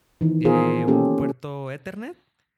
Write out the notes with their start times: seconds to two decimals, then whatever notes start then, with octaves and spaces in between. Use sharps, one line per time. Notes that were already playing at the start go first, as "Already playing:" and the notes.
0.21 D#3 E3
0.45 B3 F4 G#4 A#4 C5
0.88 A#3 C#4 G4 A4